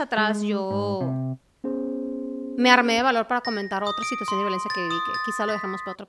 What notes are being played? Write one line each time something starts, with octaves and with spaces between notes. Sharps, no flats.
G#3
G#2
C3
B3 C#4 G#4 C5
A#6
D#6
D7
C6
A6
D#6
A6
B6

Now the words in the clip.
atrás yo me armé de valor para comentar otra situación de violencia que viví, que quizá lo dejamos para otro